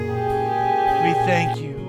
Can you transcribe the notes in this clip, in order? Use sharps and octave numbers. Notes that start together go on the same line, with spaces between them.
G4 G#5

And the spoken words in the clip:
We thank you